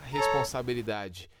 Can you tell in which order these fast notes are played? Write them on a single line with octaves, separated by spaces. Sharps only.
A#5 A4 C#5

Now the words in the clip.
responsabilidade